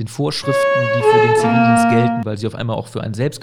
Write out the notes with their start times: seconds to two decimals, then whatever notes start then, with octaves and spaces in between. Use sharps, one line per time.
0.45 C#5
1.03 A4
1.40 A#3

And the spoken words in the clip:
den Vorschriften, die für den Zivildienst gelten, weil sie auf einmal auch für einen selbst